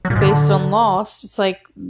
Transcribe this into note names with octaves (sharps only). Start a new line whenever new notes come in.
F#3
A#2
G#2
D3